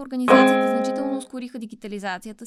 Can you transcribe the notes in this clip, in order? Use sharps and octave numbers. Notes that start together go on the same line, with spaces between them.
G#3 C4